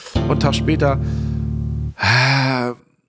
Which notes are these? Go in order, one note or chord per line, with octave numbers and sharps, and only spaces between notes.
D2 A2 C3 F3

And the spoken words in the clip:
Und einen Tag später, ah,